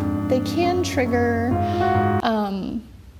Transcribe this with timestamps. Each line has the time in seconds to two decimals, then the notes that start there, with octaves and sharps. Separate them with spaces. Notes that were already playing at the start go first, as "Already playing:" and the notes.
Already playing: F2 G#2 D4
0.17 F2
0.62 F#2
1.06 F#2
1.51 G#2 F4
1.73 F4
1.80 F#4
1.95 G#2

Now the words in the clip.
they can trigger um,